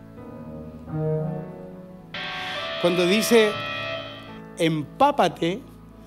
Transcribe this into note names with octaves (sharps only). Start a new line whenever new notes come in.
D#2
D#3
F#3
G3 F#4
D5 E5